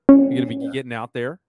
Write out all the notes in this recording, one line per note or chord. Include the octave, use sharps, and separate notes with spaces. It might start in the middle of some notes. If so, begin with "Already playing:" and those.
C#4